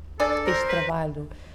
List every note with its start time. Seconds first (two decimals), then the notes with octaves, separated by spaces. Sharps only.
0.20 D4 G#4 A4 D5
0.46 A#4 C5
0.69 B4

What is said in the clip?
este trabalho